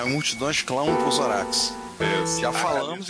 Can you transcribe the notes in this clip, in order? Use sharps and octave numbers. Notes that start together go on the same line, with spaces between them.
C#7
A#3 B3 F#4 G4 A4 B4
E3 A4
E5